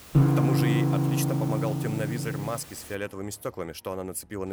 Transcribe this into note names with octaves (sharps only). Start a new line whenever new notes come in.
C#3 E3